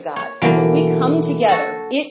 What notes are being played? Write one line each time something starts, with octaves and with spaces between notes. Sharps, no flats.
C#5
B1 D3 E3 F#3 A#3 D7
F#4 A4